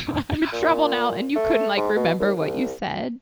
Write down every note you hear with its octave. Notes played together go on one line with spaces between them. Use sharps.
A#2
A3
G#2
B2
D#2
C2